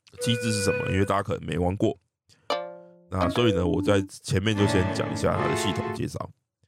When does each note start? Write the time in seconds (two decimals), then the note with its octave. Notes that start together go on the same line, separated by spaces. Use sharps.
0.18 B4
2.50 F3 D5
3.21 C4 C#4 E4 D#5
3.36 E4 B4
3.64 D4
4.56 A2 D#3 C#4 D4
5.35 A3 F4 F#4 G#4 A4